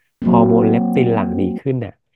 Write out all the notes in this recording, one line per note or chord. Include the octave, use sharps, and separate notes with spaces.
F#3 A#3 C4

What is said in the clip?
ฮอร์โมนเลปตินหลั่งดีขึ้นเนี่ย